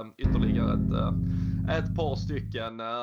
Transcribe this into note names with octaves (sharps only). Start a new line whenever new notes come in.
G#1 F2 G#2 C3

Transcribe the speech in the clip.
ytterligare ett ett par stycken,